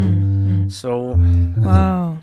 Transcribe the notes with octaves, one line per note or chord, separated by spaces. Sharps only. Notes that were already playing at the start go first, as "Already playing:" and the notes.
Already playing: G2
F2
A2
G2
F2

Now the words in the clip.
Mm. mm. So I Wow.